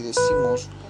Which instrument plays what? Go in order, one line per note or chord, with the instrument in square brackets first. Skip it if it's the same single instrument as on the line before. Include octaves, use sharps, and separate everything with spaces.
[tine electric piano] B4